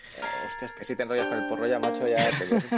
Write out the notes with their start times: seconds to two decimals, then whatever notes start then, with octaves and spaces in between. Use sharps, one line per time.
0.22 A#4 A5 F6 G#6 C7
1.18 D4 G4 C5 G5
1.83 A#3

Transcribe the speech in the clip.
eh, hostias, que si te enrollas con el porro ya, macho, ya te es un